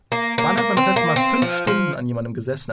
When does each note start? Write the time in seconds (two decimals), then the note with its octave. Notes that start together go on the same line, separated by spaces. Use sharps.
0.12 A#3
0.38 A#3
0.57 A#3
0.77 C4
0.96 A#3
1.16 C4
1.42 F3
1.67 F3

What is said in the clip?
Wann hat man das letzte Mal fünf Stunden an jemandem gesessen?